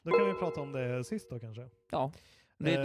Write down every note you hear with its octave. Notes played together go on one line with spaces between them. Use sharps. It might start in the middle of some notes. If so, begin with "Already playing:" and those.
F#4 A#4